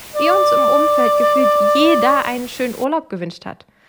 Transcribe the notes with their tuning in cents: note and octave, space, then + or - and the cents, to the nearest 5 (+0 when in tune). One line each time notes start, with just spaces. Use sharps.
D5 +10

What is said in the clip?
wie uns im Umfeld gefühlt jeder einen schönen Urlaub gewünscht hat.